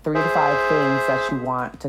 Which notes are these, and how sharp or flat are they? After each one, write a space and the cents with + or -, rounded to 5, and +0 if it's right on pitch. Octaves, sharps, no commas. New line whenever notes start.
G#4 +0 C5 +0 E5 +0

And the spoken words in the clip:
three to five things that you want to